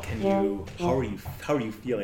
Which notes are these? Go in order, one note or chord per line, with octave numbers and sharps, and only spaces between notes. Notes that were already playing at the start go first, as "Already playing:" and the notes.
G3
F3